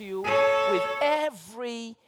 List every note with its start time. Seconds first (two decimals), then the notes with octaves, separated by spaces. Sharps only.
0.24 A4 C#5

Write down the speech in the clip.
you with every